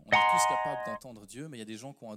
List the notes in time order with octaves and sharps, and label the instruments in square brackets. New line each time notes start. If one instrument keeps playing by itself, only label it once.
[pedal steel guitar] D#5 F#5 G#5 A#5 C6